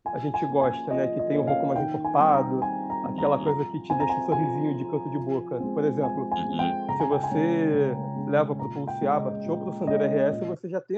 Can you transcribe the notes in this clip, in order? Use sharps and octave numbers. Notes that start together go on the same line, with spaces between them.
F3 G#5
G#5
A#3 C#4
G#5
F3 D#5
D#5
A#3 C#4
F5
D#3 G5
G#5
G3 C4
A#5
D#3 G#5
A#5
G3 C4
A#5
F3 A#5
C4 G#5
A#5
G#5
F3 G#5
C4
F3
G#3 C4
F3 G#5
G#5
G#3 C4
G5
C#3 A#5
G#5
G5
G#5
G#3 C#4
C#3
G#3 C#4
A#2 A#5
G5
G#3 C#4
D#5
A#2
G#3 C#4 D#5
A#2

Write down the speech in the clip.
a gente gosta, né? Que tem o ronco mais encorpado, aquela uhum. coisa que te deixa um sorrisinho de canto de boca. Por exemplo, uhum. se você leva para o Pulse Abarth ou para o Sandero RS, você já tem